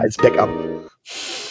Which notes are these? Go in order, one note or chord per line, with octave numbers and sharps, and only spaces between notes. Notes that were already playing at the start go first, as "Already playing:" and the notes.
E2 D#4 G4 A#4 D5 D#6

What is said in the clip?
als Backup.